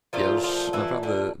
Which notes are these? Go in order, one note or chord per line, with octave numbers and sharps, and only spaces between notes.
A#2 F3 A3 F4
F3 F4
E3 E4
D3 D4